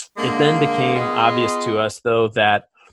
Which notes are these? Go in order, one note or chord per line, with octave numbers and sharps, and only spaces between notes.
D3 G#3 A#3
B3 F4 G#4 D#5